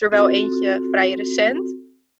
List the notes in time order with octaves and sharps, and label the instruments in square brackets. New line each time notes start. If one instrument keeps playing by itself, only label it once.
[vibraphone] C4 F4 F#4 A4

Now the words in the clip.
er wel eentje vrij recent.